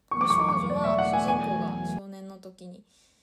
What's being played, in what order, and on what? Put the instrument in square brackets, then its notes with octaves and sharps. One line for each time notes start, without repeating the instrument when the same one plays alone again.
[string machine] E2 B2 F#3 A3 [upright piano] C#6
[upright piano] D6
C#6
D6
C#6
D5
E5
F#5
G#5
G#5